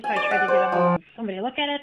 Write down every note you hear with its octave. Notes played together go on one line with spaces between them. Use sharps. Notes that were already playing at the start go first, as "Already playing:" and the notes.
G#5
D5
F#5
C5
F3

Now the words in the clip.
So I tried to get a hold of somebody to look at it.